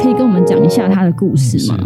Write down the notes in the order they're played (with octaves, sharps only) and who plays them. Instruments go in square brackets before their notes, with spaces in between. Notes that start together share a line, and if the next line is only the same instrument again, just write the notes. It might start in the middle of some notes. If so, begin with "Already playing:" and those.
Already playing: [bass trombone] E2 [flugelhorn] G#4
[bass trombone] F#2 [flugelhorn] A#4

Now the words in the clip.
可以跟我们讲一下他的故事吗？